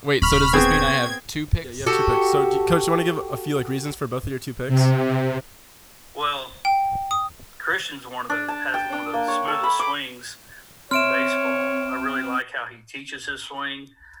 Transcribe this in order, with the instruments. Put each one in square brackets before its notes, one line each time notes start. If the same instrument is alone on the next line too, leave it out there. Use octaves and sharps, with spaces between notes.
[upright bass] D#1 [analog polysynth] B5 F6 [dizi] C#6
[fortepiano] B3 C4 G#4 [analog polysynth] G#6
[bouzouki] F#4 G4 A4
[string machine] C3
[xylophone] G5
D#6
[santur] D4
A5
G5
D4
A#3
C#5
A4
B5
D6
[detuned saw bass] C4 [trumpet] C#5 [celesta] E5 C6 [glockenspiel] F6 D7 E7